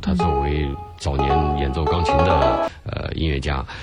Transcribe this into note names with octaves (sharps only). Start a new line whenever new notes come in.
G#4
G#4
F#4
A4
C#4
C#4
D4
E4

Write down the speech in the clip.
他作为早年演奏钢琴的呃音乐家，